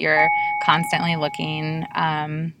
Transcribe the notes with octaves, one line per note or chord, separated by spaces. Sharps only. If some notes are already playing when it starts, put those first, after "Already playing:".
G#5 C#7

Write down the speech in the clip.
you're constantly looking um,